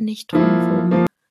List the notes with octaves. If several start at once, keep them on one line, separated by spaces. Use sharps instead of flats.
F3 A#3 E4
F3 A#3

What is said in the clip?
nicht drum rum,